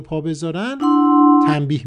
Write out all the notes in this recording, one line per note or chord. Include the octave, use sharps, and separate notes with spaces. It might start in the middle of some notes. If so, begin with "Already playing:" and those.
D4 E4 F#5 C6